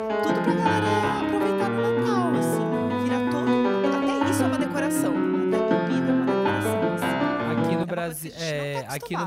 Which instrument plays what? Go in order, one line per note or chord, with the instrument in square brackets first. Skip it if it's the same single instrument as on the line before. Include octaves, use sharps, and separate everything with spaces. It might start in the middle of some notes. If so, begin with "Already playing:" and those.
Already playing: [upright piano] A3
G#3
F3
F3
G#2
G#3
C#2
D#4
G3
A#2
A#3
B2
B2
E3
A3
B3
B3
B3
B2
B3
G3
C#4
C#4
G#2
C4
F3
D#4
C#3
F#3
F#3
A3
F3
C3
C4
G3
G#2
A3
F3
C2
D4
A#2
E3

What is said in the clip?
Tudo pra galera aproveitar no Natal, assim. Ah. Vira todo um. Até isso é uma decoração. Até a bebida é uma decoração, assim. Aqui no É Brasil, não é, tá aqui no.